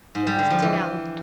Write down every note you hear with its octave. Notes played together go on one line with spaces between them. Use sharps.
G#2
G3
D3
F3
E3